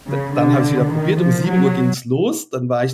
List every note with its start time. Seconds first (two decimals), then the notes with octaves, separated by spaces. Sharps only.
0.08 C#3
0.36 D3
0.93 D#3
1.21 F3
1.50 F#3